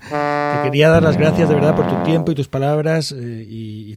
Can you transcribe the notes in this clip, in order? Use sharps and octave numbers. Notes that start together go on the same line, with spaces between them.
D3
F2 G#2 F3 G3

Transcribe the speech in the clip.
te quería dar las gracias de verdad por tu tiempo y tus palabras eh, y,